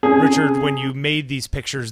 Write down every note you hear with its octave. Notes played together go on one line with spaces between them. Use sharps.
C4 C#4 G#4